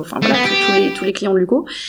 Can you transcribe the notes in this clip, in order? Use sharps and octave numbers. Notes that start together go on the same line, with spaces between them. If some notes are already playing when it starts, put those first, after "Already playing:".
A3
B3
G4